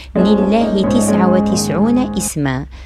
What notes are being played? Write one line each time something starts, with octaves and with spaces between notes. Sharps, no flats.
F2 F3 G#3 C#4
G#3 C#4
A#3 D#4
G#2 F3 C#4
D#4
G#3 C#4
G#2 D#3